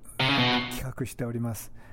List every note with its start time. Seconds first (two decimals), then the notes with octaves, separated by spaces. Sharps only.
0.20 C3
0.29 C#3
0.38 B2